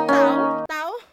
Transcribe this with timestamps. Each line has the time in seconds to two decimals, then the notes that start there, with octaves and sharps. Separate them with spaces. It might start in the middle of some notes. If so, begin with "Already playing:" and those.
Already playing: D#3 A#3 D#4
0.08 C#4